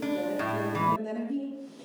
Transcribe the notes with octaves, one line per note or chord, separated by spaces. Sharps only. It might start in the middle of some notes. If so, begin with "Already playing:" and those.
D4
A2
E3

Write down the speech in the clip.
ustedes quieren aprender aquí,